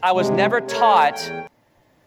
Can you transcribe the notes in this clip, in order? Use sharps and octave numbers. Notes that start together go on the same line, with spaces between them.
G2 C3 G#3
A3 A#4 C#5
E2 G5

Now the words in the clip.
I was never taught